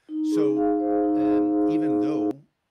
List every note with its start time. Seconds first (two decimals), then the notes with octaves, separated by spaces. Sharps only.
0.09 D#4
0.32 G#4
0.57 F5
0.80 C5
1.04 D#4
1.27 G#4